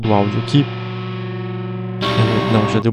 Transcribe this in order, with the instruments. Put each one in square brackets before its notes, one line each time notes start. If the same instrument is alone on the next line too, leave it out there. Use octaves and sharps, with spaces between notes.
[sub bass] A#2 [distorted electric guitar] F#3 F4
[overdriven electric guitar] B1 G3 [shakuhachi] C#6